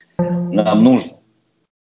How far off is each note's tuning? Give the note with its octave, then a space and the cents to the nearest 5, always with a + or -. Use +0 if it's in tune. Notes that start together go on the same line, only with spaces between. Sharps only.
F3 +5